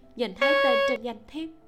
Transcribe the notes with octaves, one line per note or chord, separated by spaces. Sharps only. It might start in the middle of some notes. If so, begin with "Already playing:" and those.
C#5